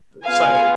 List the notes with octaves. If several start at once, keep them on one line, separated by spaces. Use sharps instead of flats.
B3 F4 G#4 F5 G#5